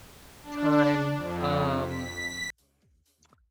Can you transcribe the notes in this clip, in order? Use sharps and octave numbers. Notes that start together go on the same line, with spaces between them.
D4
F2
B6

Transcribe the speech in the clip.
time um